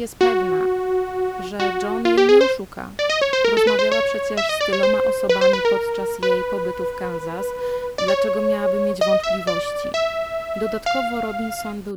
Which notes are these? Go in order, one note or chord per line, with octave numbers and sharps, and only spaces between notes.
F#4
F#4
F4
G4
G#4
C5
D5
D#5
C#5
C5
A#4
A4
B4
C5
C#5
E5
D#5
D5
C#5
C5
B4
C5
B4
A#4
B4
D5
C#5
D#5
E5
D5
E5
F5